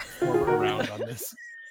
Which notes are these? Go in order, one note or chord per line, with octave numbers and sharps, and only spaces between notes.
D#3 F4
F4 G#4
D#3 F#4 A#4
F#4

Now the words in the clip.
flubber around on this